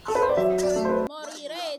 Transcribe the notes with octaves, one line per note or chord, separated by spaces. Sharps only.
A4
B4
C5
D5
F#3 E5
D5
A3
C5
B4